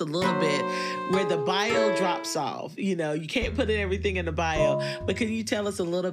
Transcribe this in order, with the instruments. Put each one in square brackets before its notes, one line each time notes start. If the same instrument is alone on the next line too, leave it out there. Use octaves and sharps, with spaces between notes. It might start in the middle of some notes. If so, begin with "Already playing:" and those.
[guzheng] F#3 B4 B5 [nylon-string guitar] A#3 D4 [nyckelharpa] C5
[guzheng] G#4
[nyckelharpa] E4 [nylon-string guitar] G4 C#5 [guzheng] A4
[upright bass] E2 B3
[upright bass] C#3 G#3 [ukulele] F4 D#5 B5
[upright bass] F2 G#2